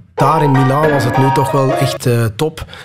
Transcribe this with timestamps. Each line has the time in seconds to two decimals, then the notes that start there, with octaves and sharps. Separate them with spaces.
0.18 A4 B4 G5 A#5
0.54 F#5 D6 G6 A#6
0.83 G#1 D2 A#4 D5 G#6
1.14 C#5 G5 A#5 D#6
1.48 D#5
1.69 F4 C#5 D#5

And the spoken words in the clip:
daar in Milaan was het nu toch wel echt top.